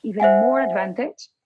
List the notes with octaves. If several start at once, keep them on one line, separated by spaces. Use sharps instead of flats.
C5 E5 F#5 G#5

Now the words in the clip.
even more advantage